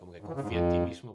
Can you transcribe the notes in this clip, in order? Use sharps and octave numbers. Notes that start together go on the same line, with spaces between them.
G#2
E3
C#3
G#2
F2